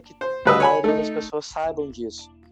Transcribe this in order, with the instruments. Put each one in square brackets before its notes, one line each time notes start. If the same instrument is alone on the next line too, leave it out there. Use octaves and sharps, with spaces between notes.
[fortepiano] C5
D2 G3 B4 D#5 D#6 E6
C#5 G#5 B5
A3 D#4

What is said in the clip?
que a maioria das pessoas saibam disso,